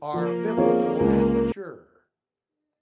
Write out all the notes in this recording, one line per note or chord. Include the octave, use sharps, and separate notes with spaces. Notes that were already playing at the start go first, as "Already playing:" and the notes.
F3 A#3
C4 F4 G#4 C#5
C#2